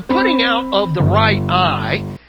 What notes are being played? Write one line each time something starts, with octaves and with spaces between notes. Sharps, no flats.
C4 B5
G1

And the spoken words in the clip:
putting out of the right eye